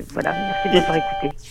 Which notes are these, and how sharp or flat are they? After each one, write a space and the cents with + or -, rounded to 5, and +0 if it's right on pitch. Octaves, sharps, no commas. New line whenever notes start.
D5 -5 G5 +0